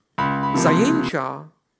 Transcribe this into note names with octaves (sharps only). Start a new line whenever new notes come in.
C#2 B5
B5
C3 F3 A#3
C6